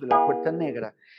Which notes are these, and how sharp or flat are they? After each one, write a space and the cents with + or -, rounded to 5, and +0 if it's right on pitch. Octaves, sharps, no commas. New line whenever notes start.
B3 -45 E4 -5 G#4 -35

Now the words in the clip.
de la puerta negra,